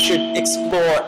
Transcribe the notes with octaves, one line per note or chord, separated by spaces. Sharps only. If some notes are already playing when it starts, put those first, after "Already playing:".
Already playing: A#3 E4 E5
E5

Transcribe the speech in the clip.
should explore